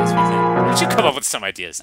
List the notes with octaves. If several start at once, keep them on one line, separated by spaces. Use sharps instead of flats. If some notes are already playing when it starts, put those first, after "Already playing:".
Already playing: A#2 F3 G#3 G#5
B5
B2 F#3